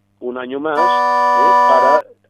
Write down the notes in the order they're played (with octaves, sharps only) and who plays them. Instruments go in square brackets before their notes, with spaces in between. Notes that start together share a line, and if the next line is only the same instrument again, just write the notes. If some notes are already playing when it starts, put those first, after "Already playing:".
[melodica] B3 D5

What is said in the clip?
un año más eh, para